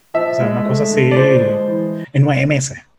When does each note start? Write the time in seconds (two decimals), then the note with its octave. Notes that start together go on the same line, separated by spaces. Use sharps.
0.14 F3 E5
0.40 G#3
0.65 A3
0.91 D3
1.11 D5
1.16 F3 C5
1.41 G#3
1.68 E3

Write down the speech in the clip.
O sea, una cosa así en nueve meses.